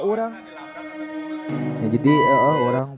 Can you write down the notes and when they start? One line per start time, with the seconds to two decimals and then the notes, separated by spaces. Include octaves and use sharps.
0.11 D#4
1.48 D2 B2 D3
2.07 C3 B5
2.48 A#2 B4 C5